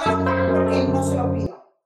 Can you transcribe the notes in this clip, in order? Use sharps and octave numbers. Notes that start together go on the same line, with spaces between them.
F#2 A4
C5
F#2
A4
D3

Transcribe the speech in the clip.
me lo pagan porque no se lo pido.